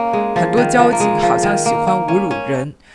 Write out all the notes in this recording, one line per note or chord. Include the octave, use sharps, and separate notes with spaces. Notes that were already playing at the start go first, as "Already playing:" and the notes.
Already playing: A#3 C#4
G#3
F3
D#3
F3
A#3
G#3
F3
D#3
A#3
A#3
C#4
C#4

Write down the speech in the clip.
很多交警好像喜欢侮辱人，